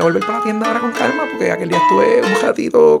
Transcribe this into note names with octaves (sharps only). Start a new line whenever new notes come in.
F#6
G#4
D4 B4
E4 A4 C5
D#4 E5 A5 B5
F4 A4 A#4 A#5